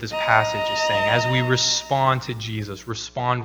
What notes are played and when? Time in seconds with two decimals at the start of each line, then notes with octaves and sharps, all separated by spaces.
0.11 D#5 A#5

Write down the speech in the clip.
this passage is saying. As we respond to Jesus, respond